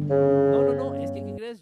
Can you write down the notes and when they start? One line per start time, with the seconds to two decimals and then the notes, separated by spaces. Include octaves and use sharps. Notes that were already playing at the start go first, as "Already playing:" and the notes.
Already playing: G1 G2 D3 G3
0.10 C#3